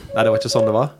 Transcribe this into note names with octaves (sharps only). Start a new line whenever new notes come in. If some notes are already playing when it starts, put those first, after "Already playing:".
C#5
C#5